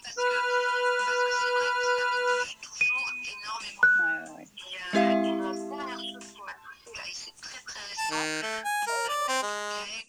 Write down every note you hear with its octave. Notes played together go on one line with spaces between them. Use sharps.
B4 F6
D#7
F#6
G#3 C4 E4 G4 E5 F5
A5
D#3
A3
G#5
A#4
D5
C4
G#3